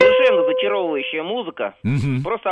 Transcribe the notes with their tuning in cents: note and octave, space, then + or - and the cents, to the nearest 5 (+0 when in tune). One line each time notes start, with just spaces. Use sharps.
C5 -35